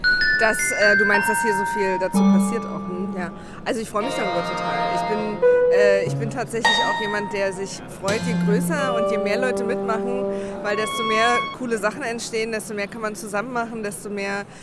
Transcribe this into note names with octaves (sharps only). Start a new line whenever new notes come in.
F#6
A6
C7
G6
A#5
G3 A4 G#5 D6
F3 G#3 A#3 D#4 F5
B4
C#3
A#5
F3
G3 D5
C#6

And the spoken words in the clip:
Dass äh, du meinst, dass hier so viel dazu passiert auch. Hm? Ja. Also ich freue mich darüber total. Ich bin, äh, ich bin tatsächlich auch jemand, der sich freut, je größer und je mehr Leute mitmachen, weil desto mehr coole Sachen entstehen, desto mehr kann man zusammen machen, desto mehr